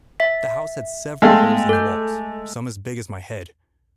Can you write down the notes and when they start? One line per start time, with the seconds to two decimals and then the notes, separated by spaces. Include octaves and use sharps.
0.20 E5 B6
1.22 G#3 A3 B3 F5 G5
1.69 A4 G6